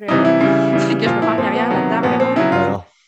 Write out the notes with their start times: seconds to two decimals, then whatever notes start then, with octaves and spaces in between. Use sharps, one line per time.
0.08 C3 E3 G3 D#4
0.25 E4
0.40 C#3 E3 G3
0.73 C#3 E3 G3
1.06 A#2 F3 F4
1.22 E4
1.38 A#2 F3 C4
1.55 B3
1.71 C3 D#3 F#3
2.03 A#2 F3 B3
2.20 C4
2.36 C#3 F#3 E4
2.52 F4